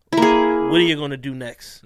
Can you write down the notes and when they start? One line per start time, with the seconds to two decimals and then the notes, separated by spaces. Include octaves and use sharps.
0.13 E4
0.17 A#3
0.22 G#4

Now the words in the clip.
what are you going to do next?